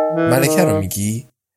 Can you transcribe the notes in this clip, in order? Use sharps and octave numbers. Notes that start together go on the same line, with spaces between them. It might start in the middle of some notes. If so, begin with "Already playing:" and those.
Already playing: D#4 A#4 D#5 G5
E3
E3
D#3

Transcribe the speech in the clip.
ملکه رو میگی؟